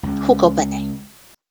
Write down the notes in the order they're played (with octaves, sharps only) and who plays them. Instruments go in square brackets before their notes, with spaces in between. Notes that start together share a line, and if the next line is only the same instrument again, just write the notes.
[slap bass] C#2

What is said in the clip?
户口本哎、